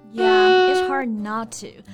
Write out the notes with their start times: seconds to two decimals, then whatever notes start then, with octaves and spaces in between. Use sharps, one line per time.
0.19 F#4